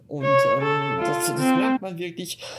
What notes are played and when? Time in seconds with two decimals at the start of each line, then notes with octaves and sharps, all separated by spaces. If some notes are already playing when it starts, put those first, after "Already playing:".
0.22 C#5
0.62 A4
0.98 F4
1.38 C4